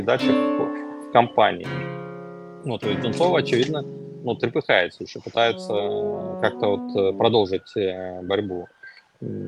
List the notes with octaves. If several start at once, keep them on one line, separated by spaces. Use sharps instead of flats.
C4 D4 A4 C#5
C#3 F3
C#3 E3 F#3 G#3 C4
F#3
G#3
F#3
B3
G2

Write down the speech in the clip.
дальше в, в кампании. Ну, то есть Дунцова, очевидно, ну, трепыхается еще, пытается как-то вот э, продолжить э, борьбу.